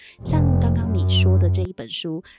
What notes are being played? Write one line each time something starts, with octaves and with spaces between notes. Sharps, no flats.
F1
F#2